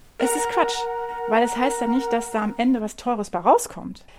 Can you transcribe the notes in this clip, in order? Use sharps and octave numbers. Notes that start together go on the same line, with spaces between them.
A#4 F#5 A#5